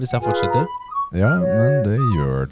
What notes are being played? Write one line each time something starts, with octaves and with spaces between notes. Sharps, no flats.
F#5
F4 G#4 B4 G#5
B5
A#5
B5
B5
D#6
C#6
F6
F#4 C#5
D#6
B5